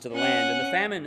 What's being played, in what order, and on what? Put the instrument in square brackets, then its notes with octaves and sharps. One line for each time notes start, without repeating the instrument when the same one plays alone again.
[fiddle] C#4 F#5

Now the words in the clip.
to the land, and the famine